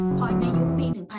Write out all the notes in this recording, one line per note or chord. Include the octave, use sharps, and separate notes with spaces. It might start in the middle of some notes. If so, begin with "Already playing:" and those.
Already playing: F#3
C#3
D2 F#3
C3 F3
E3
F2